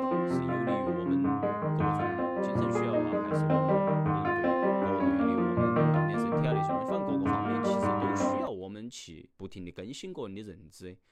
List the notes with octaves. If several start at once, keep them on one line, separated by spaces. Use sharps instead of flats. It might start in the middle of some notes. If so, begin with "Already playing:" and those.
Already playing: C4
F3
C3
F4
C4
F3
C#3
G#2
G#3
D#3
G#2
F4
C4
G3
A#2
G#4
D#4
G#3
D#3
C4
G3
D#3
G#2
F4
C4
G3
G2
C#4
A#3
F3
A#2
D#3
F4
A#3
D#3
G4
C4
G3
C#3
G#2
A#3
G3
G#2
G2
C4